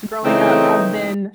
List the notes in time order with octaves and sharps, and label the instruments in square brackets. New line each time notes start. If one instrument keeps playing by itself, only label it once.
[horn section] C#3 E3 A3 C4 D#4